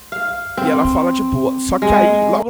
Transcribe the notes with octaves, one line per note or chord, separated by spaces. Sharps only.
F5
C4
G#3